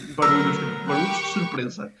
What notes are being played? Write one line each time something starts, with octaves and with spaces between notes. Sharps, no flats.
D3 F#3 A3 B3 A#4 E6
G4 G5 B5 C#6 F#6